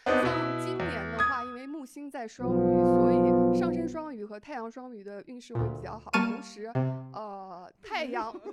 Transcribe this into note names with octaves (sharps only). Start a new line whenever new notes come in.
B3 C4 D4 D#4
B2 E4
E2
D#6 G#6
B1 F3 B3
D2 A#2
G3 A#3 A5 C#6 F6 D#7
C3